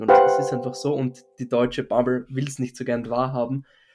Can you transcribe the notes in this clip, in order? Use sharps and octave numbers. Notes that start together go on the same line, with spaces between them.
G4 B4 C5 F5 F#5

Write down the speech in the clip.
Und es ist einfach so. Und die deutsche Bubble will es nicht so gern wahrhaben.